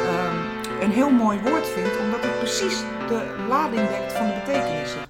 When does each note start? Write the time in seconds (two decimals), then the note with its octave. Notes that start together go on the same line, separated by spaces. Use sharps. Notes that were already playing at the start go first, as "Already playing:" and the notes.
Already playing: B2 A4 C5
0.31 A3
0.70 B2
1.09 A3
1.46 B2 A4 C5
1.77 A4
1.85 A3 B4
2.23 B2 B4 D5
2.62 A3
3.00 C3
3.39 G3
3.77 C3 C5 E5
4.15 G3 D5 F5
4.54 B2 D5 F5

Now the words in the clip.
ehm, een heel mooi woord vind, omdat het precies de lading dekt van de betekenis, zeg